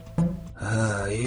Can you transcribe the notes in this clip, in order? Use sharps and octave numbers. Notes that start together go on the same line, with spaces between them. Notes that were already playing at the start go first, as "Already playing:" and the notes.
F3
F#3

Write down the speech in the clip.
：“呃，